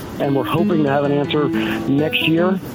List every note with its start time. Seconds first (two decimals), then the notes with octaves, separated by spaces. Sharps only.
0.23 D#4
0.58 G#3
0.71 A#3
0.87 D#5
1.05 F3
1.24 E3
1.53 A3
1.67 F2
1.98 B3
2.21 E4
2.37 G#3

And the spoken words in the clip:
and we're hoping to have an answer next year,